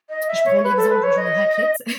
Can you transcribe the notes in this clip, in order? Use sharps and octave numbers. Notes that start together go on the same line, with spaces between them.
D#5
E5
C#5
B4
A4
B4
C#5
D#5